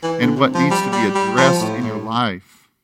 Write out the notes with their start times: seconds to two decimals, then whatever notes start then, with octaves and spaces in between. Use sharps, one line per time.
0.03 E3
0.20 D3
0.36 C3
0.54 F3
0.71 G3
0.93 G3
1.15 G3
1.37 F3
1.60 A2
1.82 A2